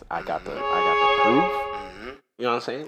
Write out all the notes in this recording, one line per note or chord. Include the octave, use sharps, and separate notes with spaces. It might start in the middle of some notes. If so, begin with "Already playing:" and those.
G#4 C#5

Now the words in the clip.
I got Mhm. the I got the proof. hmm You know what I'm saying?